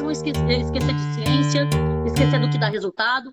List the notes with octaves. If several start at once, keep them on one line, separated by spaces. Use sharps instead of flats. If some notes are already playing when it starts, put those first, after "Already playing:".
Already playing: D#2
D#2
D3
D3
D#2
D3